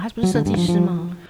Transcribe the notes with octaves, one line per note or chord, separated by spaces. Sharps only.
F#3
D3
G2
F3
F3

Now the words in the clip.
他不是设计师吗？